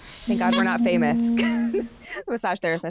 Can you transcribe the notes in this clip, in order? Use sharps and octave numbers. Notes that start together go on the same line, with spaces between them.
A#3
A#3